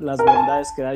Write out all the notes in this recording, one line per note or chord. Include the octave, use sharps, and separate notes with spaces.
A#4
G#5
A5